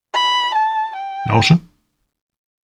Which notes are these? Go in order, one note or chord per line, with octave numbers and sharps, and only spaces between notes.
B5
A5
G5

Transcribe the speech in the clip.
Lausche?